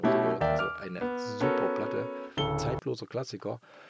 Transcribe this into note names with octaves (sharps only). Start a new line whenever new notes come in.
B2 A3 C#4 E4 G4
D#2 A#4 D5 E5 G5
D6 F6
B3
B3 C#4 F#4 A4 A#4
D1 C#3 A4 G7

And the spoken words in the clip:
runter gehört. Also eine super Platte, zeitloser Klassiker.